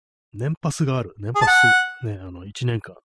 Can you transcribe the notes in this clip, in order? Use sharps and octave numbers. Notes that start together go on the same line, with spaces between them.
G#4
A5
F#5